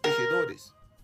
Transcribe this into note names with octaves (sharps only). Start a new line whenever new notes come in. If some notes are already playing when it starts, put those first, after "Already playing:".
A#4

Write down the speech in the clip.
tejedores.